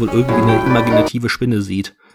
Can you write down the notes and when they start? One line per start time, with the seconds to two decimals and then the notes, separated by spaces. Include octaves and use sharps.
0.08 C#4
0.29 A2 F#3 G#4
0.49 A2 G5
0.66 B4 D5
0.90 D#4 F#4 A#4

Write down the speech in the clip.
wohl irgendwie eine imaginative Spinne sieht.